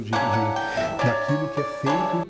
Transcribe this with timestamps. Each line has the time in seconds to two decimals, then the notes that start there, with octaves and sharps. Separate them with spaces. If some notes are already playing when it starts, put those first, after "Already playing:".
0.13 D3 A#3 C#4 F#5
0.33 F#5
0.56 G5
0.77 E5
0.99 F#3 C#4 D5
1.28 C#5
1.57 D5
1.86 C#3 E3 B3 D4 C#5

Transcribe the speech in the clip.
de, de, daquilo que é feito